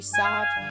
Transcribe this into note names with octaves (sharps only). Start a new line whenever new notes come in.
G#5
F5
G#5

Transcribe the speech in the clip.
sobbed,